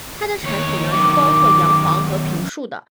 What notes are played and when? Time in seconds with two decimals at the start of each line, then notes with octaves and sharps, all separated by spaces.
0.44 D#2 C#5
0.93 F#2 D#3 D6